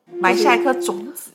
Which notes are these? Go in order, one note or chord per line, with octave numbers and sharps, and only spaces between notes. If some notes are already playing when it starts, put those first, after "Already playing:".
F4